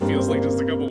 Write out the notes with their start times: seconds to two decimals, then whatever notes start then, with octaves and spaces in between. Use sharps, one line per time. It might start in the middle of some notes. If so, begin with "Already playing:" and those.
Already playing: G2 G3 A#3 C4 A#4
0.18 C5
0.28 A#3 A#4